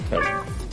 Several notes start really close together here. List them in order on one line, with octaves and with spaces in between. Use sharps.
D5 C#5 G4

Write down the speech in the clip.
はい。